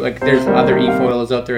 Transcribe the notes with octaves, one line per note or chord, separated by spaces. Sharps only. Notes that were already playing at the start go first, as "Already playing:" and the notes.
C3 C5
D#3 G3 A#3
C3
F5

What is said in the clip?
Like, there's other e-foils out there.